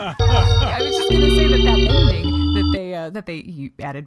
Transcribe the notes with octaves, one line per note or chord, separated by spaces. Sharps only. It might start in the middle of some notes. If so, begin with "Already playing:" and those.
G1 F2 G#2 A#4 F#5 A#5
G4 A#4 F#5
A1 B2 A#3 F#4 G4
G#1 F2 A#2 G#4 C#5 A5
E2 D4